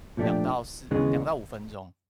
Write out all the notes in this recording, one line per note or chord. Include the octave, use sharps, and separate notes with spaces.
A#2 F3 A3 D4 G4
D#2 C#3 E3 G#3 B3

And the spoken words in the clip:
两到四两到五分钟，